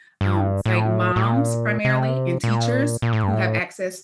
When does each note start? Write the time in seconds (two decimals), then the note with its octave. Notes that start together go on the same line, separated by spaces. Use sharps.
0.21 G2
0.66 A2
1.16 A2
1.25 A#2
1.85 C3
2.44 A#2
3.02 A#2
3.13 A2
3.23 G2
3.33 A2